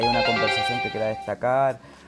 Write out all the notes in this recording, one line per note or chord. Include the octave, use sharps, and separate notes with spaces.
G#5
C5
F5
G4
G5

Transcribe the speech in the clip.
haya una conversación que quiera destacar.